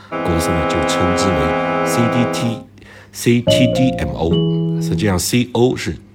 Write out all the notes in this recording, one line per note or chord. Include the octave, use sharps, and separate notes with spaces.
E2 E3 G#3 C4
A#1 C#5 D#5 F#7
C5 F5
E3 G#4 F#7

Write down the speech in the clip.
公司呢，就称之为 CDT、CTDMO。实际上，CO 是